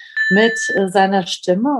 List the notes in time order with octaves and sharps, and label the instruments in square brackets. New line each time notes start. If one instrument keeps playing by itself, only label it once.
[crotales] A6